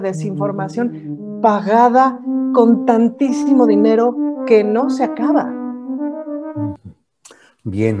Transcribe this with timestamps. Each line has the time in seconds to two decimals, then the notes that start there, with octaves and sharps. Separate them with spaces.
0.11 D#3
0.32 D3
0.53 D#3
0.74 G3
0.88 D#3
1.03 D3
1.18 G#3
2.01 B3
2.23 C4
3.18 C4
3.29 D4
4.14 D4
4.35 C4
4.57 B3
4.78 C4
4.99 D#4
5.20 D4
5.41 B3
5.84 C4
5.98 D4
6.12 D#4
6.26 D4
6.41 D#4
6.55 D4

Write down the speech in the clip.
desinformación pagada con tantísimo dinero que no se acaba. Bien,